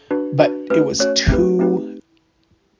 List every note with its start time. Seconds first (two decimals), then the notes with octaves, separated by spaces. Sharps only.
0.11 D4 F#4 B4
0.40 D4 F#4 B4
0.70 A3 C#4 F#4 B4
0.99 A3 C#4 F#4 C#5
1.29 A3 C4 D#4 G4 B4
1.59 A3 C4 D#4 G4 B4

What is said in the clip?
But it was two